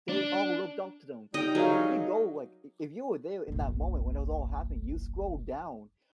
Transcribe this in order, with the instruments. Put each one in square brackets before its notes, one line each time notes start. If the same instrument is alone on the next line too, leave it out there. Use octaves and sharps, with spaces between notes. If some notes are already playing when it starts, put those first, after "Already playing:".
[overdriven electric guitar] D4
[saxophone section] G3 D#4 [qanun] D#5 G5
[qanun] F#3 [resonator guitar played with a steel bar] G#4 A#4 F5
[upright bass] F#1 B1